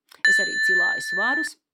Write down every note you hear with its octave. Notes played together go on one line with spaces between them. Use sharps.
A6